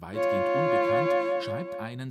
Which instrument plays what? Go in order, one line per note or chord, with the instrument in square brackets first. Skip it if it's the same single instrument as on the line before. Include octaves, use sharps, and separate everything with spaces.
[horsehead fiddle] F4 C#5